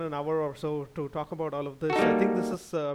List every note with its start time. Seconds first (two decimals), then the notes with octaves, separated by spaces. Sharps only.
1.90 F#4
1.93 A4
1.96 D#4
1.99 G3
2.02 A#3